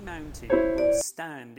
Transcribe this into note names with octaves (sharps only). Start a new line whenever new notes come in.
E4 C5 C#5
D5